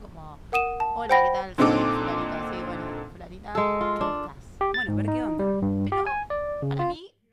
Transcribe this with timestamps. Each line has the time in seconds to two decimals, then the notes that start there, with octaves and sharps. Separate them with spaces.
0.52 A#4 F#5 D#6 D#7 E7
0.80 A5
1.09 C5 F#5 G5 B5 A#6
1.58 A#2 D3 C4 D#4 A4 D6
3.55 G#3 A4
3.81 F4
4.01 D4
4.61 G4
4.74 A6
4.88 G#2
5.08 D#4
5.39 G3
5.62 G2
5.92 G4
6.07 G#5
6.30 D5
6.62 C#3
6.79 F4